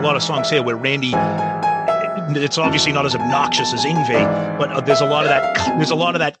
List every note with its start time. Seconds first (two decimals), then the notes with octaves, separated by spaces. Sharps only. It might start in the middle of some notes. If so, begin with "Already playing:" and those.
Already playing: A1 G#2 E3
0.37 E5
1.13 G#1 G#2 E3 G#5
1.38 G#5
1.63 G#5
1.88 E5
2.64 E2 B2 A5
3.11 A5
3.20 G#5
3.30 A5
3.40 G#5
3.57 A5
3.77 G#5
3.95 G#5
4.14 G#1 G#2 E3 D5
4.90 E5
5.27 F5
5.35 E5
5.43 F5
5.60 A5
5.65 C2 B2 G#5